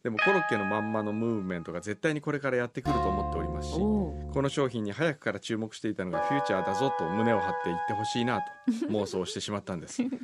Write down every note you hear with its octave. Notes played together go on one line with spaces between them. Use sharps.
D#5 G#5
D2 F4 F#4 C5
B4 D5 G#5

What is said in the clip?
でもコロッケのまんまのムーブメントが絶対にこれからやってくると思っておりますし、この商品に早くから注目していたのがフューチャーだぞと胸を張って言ってほしいなと妄想してしまったんです。